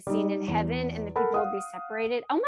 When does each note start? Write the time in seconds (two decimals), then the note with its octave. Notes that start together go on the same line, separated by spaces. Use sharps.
0.07 G3 D#4
0.48 E2
1.16 A4 A#4 F#5 B5
1.34 F5 F#5 D#6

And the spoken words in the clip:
scene in heaven and the people would be separated oh